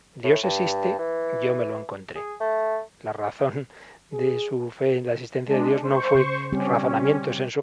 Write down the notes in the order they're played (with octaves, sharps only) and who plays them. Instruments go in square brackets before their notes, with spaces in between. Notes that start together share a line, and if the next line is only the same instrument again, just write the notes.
[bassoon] A2
G2
E3
G#4
A3
[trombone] G#4
[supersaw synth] G#3 D4
C5 C#6
[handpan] C#3
[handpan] G3 C4 G4 [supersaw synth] C#4